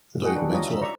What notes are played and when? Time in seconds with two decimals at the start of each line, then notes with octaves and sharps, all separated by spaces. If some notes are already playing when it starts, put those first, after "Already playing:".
0.22 F#4 G#4 D#5 F#5 G5
0.34 D4 A4 B4
0.50 D#4 F4 G4 C#5 D#5
0.68 E5
0.82 D5 E5 A#5 C#6